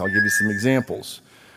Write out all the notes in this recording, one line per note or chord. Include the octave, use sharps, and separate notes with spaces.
A6
G#6
A6
A6